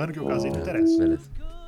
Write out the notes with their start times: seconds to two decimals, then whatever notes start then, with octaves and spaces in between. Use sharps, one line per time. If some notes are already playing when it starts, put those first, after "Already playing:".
0.22 C#2
0.71 E4